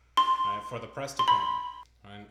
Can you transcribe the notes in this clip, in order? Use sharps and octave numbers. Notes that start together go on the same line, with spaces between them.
C6
C6
B5